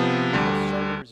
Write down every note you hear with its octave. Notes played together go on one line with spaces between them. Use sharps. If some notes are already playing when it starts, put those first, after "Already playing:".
Already playing: C3 F3 B3
D2 D3 G3